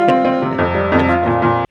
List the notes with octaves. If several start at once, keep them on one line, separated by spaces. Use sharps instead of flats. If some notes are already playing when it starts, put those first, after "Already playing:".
Already playing: G3 F4
C4
C4
C3
F2
G3
F2
F4
A#2
A#2